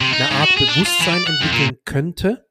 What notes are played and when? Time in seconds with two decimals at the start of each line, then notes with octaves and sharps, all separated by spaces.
0.01 C3
0.13 D#4
0.31 G#2
0.43 F#4
0.57 G#4
0.68 D4
0.85 F4
1.00 E3
1.13 D5
1.27 F#5
1.41 F2
1.52 A#2